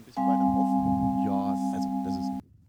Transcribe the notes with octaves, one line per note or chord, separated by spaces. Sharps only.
G3 C4 F5 G#5